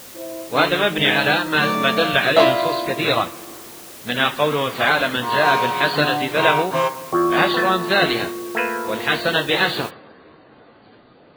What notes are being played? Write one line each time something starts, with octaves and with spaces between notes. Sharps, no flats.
E4 C5
D3
D#3 G#3 D#4
F#3 A3 D5
F5
E4 F4 A#4 D5 E5
A#2
A#2 C#3 F#3
D3
F#2 A#2 C#3
C3 E3 C4
E2 F4 C#6
A3 B3
A3 A#3 B4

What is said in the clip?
وهذا مبني على ما دل عليه نصوص كثيرة منها قوله تعالى من جاء بالحسنة فله عشر أمثالها والحسنة بعشر.